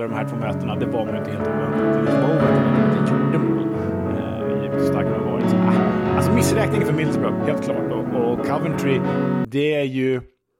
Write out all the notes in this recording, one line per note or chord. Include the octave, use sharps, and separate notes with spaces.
C#3 G#3 D4
F#2 C#3 G#3 D4
G#2 G#3 C#4
D2 D3 G#3 D4
E1 D2 D3 A3
D2 D3 A3 E4
D3 G#3 C#4 G#4 D5
E1 D2 C#3 G#3 B3
D2 D3 F#3 B3
D2 C#3 F#3
G#2 E3 A3 E4
F#1 E2 B2 A3
A2 G#3 C#4 G#4
C#2 C#3 G#3 C#4 G#4
F#2 C#3 G#3 C#4 E4
B1 B2 A3
B1 A2 F#3
C#2 B2 G#3 B3 F#4
F#2 C#3 F#3
E2 C#3 E3
D3 G#3 B3 E4 A4
A2 F#3 C#4
B2 A3 C#4 F#4 C#5
C#2 C#3 E3 G#3 B3
A1 G#2 F#3
D3 F#3 C#4 G#4
E2 C#3 F#3
C#3 F#3 B3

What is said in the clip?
i de här två mötena, det var nog inte helt oväntat. Det var oväntat att de inte gjorde mål, eh, givet hur stark man varit. Så, eh. alltså missräkning för Middlesbrough, helt klart. Och, och, Coventry, det är ju...